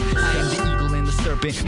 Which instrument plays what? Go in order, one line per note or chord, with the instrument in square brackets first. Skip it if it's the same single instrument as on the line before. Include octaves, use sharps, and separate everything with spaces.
[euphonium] A#2 [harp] F#6 G6 A#6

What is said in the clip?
I am the eagle and the serpent.